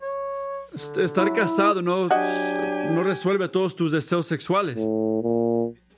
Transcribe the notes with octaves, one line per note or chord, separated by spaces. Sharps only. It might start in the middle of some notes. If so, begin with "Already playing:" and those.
C#5
D3
F#3 E4
F#3 D4 F#4 G4 D#5 G#5
A2
A#2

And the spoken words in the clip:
Estar casado no, no resuelve todos tus deseos sexuales.